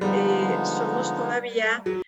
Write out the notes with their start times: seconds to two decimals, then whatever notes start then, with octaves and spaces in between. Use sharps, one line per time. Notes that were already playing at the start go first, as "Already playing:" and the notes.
0.01 D3 F3 G3 G#3 B3 D#4
1.86 F#3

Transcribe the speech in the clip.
eh, somos todavía